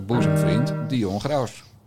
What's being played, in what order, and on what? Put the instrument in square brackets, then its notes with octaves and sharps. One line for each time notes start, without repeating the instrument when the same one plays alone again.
[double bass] D#3 G3